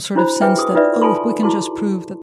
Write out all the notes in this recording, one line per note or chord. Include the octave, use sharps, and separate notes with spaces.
D4 E4 F#4 C5 B5
G#4 B4 E5 G5 G#5
F#4 G#4 D#6
D#4 F4 B4 D5 E5
F4 A4 G#5 A5 B5 C6
E4 F#4 G#4 A5 C6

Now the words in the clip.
sort of sense that oh, if we can just prove that